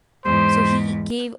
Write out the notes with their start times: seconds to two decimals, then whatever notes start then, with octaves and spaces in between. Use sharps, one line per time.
0.25 E2 G#2 C5